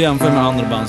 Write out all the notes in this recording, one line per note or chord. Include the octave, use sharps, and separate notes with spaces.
C3